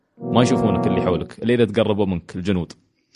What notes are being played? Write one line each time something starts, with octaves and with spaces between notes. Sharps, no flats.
B2 E3 F#3 A#3